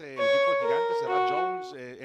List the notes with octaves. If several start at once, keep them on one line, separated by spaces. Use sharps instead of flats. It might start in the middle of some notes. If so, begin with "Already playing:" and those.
C#5
A#4
F#4